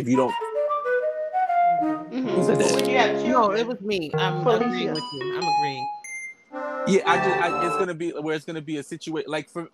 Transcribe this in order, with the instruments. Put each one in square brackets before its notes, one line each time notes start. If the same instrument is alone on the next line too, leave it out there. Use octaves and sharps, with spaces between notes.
[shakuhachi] B5
A#5
A4
D5
D6
B4
D#5
F#5
F5
D#4
[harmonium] C#3 G#3 F4
[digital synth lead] D#3
B3
B5
F#4
G#5
C7
[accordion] C4 D4
D2 G4 A5
D#2 D3 E6